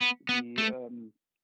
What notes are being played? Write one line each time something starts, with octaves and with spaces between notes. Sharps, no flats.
B3
B3
A3